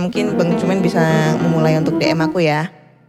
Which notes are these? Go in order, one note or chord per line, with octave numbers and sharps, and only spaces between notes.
E3 B3
D#3 A#3
G3
A3 A#3
G3 B3
A#3
A#3
F#3 A3
F3 A#3
D#3 B3
E3 A#3
C4
C#4
E4
F3 D#4
D#4